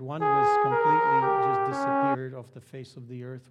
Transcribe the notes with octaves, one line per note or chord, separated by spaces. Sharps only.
G#4
A#4
G4
C#4